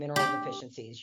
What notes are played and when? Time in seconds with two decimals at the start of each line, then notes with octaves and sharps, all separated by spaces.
0.16 G4